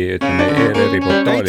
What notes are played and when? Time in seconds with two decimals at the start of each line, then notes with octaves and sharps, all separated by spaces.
0.21 C#3 C#4
0.39 D4
0.48 D3
0.57 C#4
0.74 A#3 C#4
1.01 C#4
1.10 G3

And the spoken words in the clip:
ütleme, ERR-i portaalil.